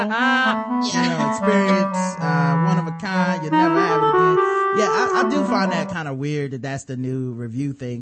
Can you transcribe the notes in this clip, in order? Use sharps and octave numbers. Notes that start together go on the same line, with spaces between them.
B3
A3
B3
B3
A3
G3
G3
F#3
E3
F#3
F#3
D#4
E4
G4
A4
A4
F#4
G4
A4
G4
F#4
A3
G3
B3
G3
F#3
G3